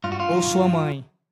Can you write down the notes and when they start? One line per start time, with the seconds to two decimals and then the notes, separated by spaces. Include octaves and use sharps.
0.04 G2 F4
0.12 F#4
0.20 F4
0.31 D#3 F#3
0.57 G2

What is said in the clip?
ou sua mãe